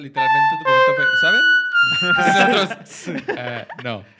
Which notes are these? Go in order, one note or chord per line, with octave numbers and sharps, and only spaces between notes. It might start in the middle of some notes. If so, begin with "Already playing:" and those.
A5
C5
F#6
F6
G5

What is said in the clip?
literalmente tu pregunta fue, ¿saben? Nosotros, "Ah, no.